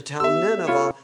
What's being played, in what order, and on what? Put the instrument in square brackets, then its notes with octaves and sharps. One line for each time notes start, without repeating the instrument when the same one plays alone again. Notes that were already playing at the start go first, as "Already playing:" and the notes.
[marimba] B3 G4 [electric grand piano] E5 E6
[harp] F4 C#5 [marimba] A4 B5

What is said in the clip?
tell Nineveh